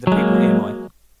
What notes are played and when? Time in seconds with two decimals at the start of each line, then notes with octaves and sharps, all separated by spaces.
0.07 F#3
0.12 G#3
0.16 A#3